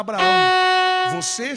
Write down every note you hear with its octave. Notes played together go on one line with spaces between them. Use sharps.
F#4